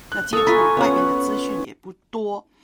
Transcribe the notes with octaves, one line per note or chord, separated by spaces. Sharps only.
F#6
A4 C#6 D#6
F4 G#5 A#5 B5 B6
B3 C#4 F4 C#5 F#5